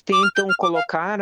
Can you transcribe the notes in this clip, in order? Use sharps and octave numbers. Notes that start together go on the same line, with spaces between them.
D6
F6
G6
F6
D6
F5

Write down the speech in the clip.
tentam colocar